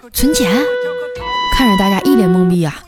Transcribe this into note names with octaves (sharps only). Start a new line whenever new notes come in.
B4
B5
F#4